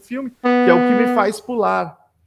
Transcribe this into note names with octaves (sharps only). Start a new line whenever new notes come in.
B3